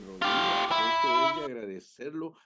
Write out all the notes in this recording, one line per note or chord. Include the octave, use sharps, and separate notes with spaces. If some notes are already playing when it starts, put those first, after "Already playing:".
F4 G4
E4